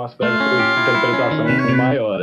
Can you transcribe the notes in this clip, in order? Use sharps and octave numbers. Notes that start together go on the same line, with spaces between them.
A3 F4
C#4
G4
E4
E4
C#4
D#3
C3 B4
C#5
C3 B4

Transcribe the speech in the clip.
aspecto de interpretação maior,